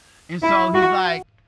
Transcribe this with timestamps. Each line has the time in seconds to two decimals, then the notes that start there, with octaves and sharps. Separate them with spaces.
0.44 E4
0.76 F#4